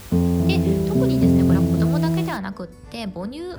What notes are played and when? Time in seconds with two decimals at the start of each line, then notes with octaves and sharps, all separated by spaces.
0.12 F2
0.40 E3
0.66 G3
0.95 C3
1.21 F2
1.49 E3
1.77 E3
2.04 E4